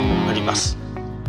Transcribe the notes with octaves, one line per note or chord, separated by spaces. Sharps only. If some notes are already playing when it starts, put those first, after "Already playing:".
Already playing: G#2 C3
F3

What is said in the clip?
あります。